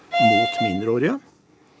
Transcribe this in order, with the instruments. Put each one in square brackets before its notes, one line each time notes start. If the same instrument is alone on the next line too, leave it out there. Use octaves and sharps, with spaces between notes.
[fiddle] F5